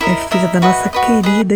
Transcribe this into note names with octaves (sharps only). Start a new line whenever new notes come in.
E4 A#4 D#5 E5
E4 A#4 D#5 E5
F#4 B4 D#5
F#4 B4 D#5
G#4 B4 D#5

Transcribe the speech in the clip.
é filha da nossa querida